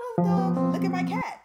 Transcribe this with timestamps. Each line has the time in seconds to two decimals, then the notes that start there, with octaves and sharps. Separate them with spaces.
0.18 F3
0.37 B3
0.57 C4